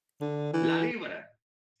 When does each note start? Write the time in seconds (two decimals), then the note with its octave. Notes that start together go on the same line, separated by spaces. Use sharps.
0.21 D3
0.53 E3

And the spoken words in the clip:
La libra.